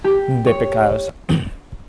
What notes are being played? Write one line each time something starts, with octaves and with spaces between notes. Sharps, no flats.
G4
C#5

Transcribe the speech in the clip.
de pecados.